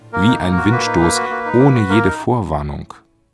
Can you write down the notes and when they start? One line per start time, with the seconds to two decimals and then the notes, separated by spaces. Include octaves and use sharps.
0.13 A#3 A#4
0.27 D#4
0.41 A#3
0.51 A#4
0.57 F#4
0.71 A#3 B4
0.86 D#4
1.01 A#3
1.15 F#4
1.30 A#3
1.45 D#4
1.59 A#3
1.74 F#4
1.89 A#3 A#4
2.03 D#4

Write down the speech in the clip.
wie ein Windstoß, ohne jede Vorwarnung.